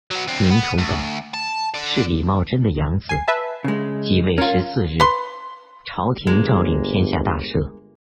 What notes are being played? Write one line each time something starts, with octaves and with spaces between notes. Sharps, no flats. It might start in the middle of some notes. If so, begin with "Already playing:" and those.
F#3 B3
D3 C4
B3
D2
A5
A4 D5
G#5 C7
B4 E5 A5
C#3 G#3
C#4 F4 A#4
B4 C6
G1 G#3 A#3